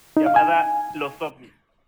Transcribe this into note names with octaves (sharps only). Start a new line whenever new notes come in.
D#4
F5
G#5